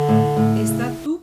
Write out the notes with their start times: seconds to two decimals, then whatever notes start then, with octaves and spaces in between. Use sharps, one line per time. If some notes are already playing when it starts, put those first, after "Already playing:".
Already playing: D3
0.09 A2
0.37 A2
0.66 C#3